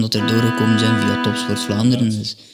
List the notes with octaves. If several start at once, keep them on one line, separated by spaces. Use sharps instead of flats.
B3 E4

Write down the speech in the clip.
dat er doorgekomen zijn via Topsport Vlaanderen, dat is